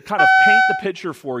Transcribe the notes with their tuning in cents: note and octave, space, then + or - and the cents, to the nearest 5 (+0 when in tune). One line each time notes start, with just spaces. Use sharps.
F#5 +40